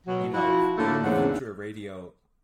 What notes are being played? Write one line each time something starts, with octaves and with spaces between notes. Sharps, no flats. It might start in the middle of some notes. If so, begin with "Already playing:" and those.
B2 F#3
F3 E4 F#4
A2 D3 A3 A#3
E2 G#2 C#3 D4 F#5